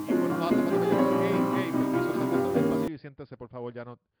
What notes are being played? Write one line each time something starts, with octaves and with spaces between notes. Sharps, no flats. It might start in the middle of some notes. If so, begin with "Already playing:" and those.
Already playing: G#2
F3 G#3 C#4
G#2 F4
F3 G#3 C#4
A#1 G4
G#4
G#2 G3 C4
C#5
A#1
G#2 G3 C4
C2
C3 G3 D#4
C2 F4
C3 G3
F4
G2 G4
D#3 A#3 C#4